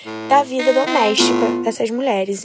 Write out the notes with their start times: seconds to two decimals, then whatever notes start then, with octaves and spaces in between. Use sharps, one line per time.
0.06 A2
0.59 D#4
0.87 C4
1.18 A2 B3 F4